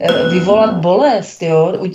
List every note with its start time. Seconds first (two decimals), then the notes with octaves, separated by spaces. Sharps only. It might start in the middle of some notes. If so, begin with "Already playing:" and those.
Already playing: F#1
0.09 C2 B4
0.29 D#3
0.49 C2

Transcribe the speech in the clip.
vyvolat bolest, jo,